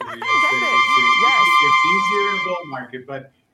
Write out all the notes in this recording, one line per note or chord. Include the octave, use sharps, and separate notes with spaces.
C6 D6